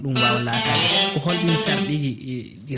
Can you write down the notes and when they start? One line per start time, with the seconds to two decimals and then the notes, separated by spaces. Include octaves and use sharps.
0.16 A3
0.53 A3
0.66 D3
0.75 E3
0.82 F3
0.91 G3
1.29 A3
1.49 A3
1.66 G3